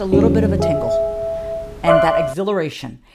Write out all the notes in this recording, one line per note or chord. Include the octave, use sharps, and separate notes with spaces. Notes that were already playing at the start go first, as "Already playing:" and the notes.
F2 D3 F3 G3 C#4
G#4 E5
D5 E5 F5 C6 D6 F#6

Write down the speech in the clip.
a little bit of a tingle and that exhilaration